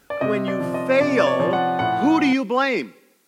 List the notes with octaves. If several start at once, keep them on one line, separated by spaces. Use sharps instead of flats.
D5
C3 D#5
D5
F3
D#5
C3 D5
D5
C#5
F3
F#5
A2 F#5